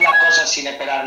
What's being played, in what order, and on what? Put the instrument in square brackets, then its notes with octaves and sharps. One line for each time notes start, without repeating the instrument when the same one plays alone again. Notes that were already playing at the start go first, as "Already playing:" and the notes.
[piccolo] C#7
C#6
G#6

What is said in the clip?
las cosas sin esperar